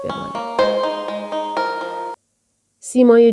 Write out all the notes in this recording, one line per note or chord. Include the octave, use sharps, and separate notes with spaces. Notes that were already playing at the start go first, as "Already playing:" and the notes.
Already playing: C#5
C#4
A#3
G#3 C5
D#4
G#3
D#4
F3 A#4
F3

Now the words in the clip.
بماند. سیمای